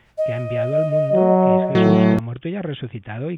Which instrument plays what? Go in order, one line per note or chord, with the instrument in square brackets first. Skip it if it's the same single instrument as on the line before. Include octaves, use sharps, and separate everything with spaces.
[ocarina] D#5
[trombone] F#3
[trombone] A2 [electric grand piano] F#3